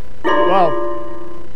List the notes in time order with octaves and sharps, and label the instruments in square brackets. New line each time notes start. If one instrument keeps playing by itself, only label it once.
[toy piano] E4 F4 G#4 D5 C6